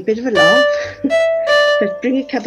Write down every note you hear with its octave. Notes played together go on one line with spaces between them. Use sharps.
D5
E5
D5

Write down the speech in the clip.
bit of a laugh, but bring a cup